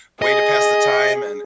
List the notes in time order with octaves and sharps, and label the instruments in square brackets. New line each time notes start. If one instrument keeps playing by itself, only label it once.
[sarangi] G#4 [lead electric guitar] D#5